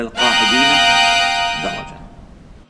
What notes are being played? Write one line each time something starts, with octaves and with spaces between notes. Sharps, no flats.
F5 G5 A#5 D#6 F#6